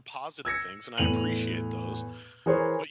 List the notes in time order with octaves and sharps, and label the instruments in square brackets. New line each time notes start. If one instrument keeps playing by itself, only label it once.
[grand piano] E6 G#6 A#6 C#7
E2 A2 D#7 F7 F#7
E3 G#4 A#4 C5 C#5